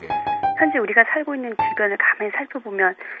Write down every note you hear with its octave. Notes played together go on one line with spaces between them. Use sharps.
G#5
G#5
G5
G5
A5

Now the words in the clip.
네네. 현재 우리가 살고 있는 주변을 가만히 살펴보면